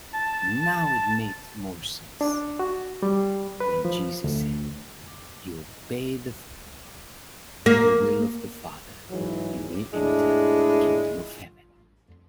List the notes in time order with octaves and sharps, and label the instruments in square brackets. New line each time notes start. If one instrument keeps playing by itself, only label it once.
[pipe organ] A5
[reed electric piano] D4
F#4
G3
B4
F3
D2
[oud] A#3
[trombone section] G#2 E3 F#3
[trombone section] A2 D4 E4 [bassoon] G#3